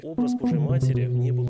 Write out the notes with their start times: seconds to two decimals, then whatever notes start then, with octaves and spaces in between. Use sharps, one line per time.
0.18 B3
0.44 B3
0.51 E3
0.57 D3
0.69 C3
0.82 C3
0.95 B2